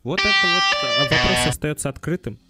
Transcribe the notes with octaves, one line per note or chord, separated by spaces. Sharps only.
G4
D5
B2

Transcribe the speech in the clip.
Вот это вот а, вопрос остается открытым.